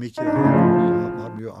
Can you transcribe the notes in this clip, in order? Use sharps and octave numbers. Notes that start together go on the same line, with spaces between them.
D#4
D4
C#3
A2
F3